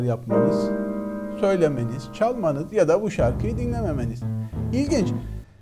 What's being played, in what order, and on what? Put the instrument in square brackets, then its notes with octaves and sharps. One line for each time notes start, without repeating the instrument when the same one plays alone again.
[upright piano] G3 G#3 A#3 D#4 E4 C5
[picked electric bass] D#1 A#1 D#2 G#2
A2
D#2 A2
F#1 F#2 C4 D4
A2 D3 F3 B3
G#1